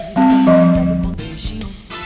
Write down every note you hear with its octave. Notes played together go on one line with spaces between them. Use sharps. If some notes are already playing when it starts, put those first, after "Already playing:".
Already playing: E5
G3 C4
F3 D#5